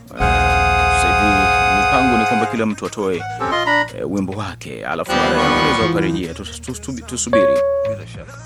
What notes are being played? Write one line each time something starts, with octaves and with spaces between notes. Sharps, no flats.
A#1 D#2 G#4 C5 F5 F#5 D#6
F#5
C4 C#4 G4 A4
F4 D#5 C6
D4 A#5 B5
D#2 F3 G3 B3 C4 G4 F#6
F3 B4 C#6
E3 G#3 F4
C#5